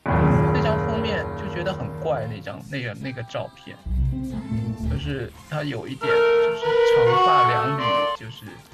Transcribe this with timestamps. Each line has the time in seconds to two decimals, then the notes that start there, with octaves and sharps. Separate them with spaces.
0.06 F#1 D#2 A#2
3.86 B1
3.97 C3
4.12 C4
4.34 A3
4.51 A#2
4.66 A3
4.80 D1
6.02 A3 A#4 F6
6.62 A#4 B4
7.06 F#4 C#6
7.44 A3
7.79 D5 C6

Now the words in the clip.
嗯，那张封面就觉得很怪，那张那个那个照片，就是他有一点就是长发两缕，就是